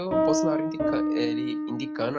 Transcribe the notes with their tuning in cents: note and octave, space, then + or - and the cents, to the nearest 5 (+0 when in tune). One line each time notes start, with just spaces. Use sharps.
D#4 +30
D#4 -40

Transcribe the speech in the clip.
o Bolsonaro indica, ele indicando,